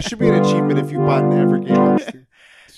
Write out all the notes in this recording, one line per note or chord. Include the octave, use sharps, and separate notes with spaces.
D3 G3 B3 F4
D3 G3 B3 F4
D3 G3 B3 F4